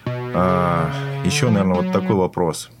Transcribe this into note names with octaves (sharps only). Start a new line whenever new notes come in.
B2
C#3
D3
F3
F#3